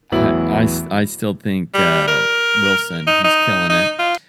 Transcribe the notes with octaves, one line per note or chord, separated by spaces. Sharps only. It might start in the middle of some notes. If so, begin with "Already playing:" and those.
A1 E2 F#3 B3 E4 F#7
G3
A#4
D#4
D#4
D#4
F4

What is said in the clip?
I still think uh, Wilson, he's killing it.